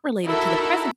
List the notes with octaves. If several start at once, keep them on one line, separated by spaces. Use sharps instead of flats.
D#4 E4 F#4 A4 A#4 E5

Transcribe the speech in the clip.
related to the present